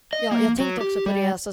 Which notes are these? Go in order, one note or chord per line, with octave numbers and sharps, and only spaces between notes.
D#5
A#3
F#3
G4
G3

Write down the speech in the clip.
Ja, jag tänkte också på det alltså,